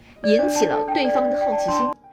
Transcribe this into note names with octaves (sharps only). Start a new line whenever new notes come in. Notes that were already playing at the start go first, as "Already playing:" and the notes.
D5
D4
D4 A5
A4
D4 G5
D5
D5
D5 G5
D5 A5
D4 C6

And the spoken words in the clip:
引起了对方的好奇心，